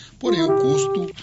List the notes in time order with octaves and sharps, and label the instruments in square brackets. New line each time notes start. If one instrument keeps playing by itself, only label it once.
[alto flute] F4
E4
G4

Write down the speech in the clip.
porém o custo